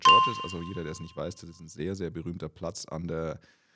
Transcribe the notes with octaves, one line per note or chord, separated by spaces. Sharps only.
C6 F7